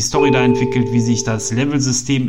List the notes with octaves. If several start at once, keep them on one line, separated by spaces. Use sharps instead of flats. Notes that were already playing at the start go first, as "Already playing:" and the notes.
G4 A4 A5 D#7